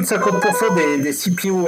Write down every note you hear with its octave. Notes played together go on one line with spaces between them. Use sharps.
C5
B4
G#5
B4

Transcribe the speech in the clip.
de 50% des, des, CPO